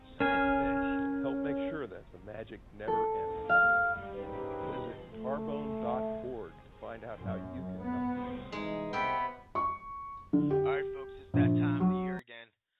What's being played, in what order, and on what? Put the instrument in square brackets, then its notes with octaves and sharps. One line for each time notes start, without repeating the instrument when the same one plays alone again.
[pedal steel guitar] C#4 G#5 [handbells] A#4
[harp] A4
F5
[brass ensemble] C#3 C4 D#4 G4 B4
A3
[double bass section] F#2
B3
[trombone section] E3 D#4 [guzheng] G#3
[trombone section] C2 C4 [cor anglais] B3 [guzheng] G4 E5 G5
[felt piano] C#6
D3
G4
A#1
F#3